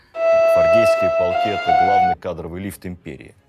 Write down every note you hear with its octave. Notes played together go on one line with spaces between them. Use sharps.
E5
F5
F#5